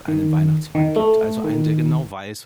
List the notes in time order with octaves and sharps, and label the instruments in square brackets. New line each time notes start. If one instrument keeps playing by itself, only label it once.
[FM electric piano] D#3
D#3
A3
D#3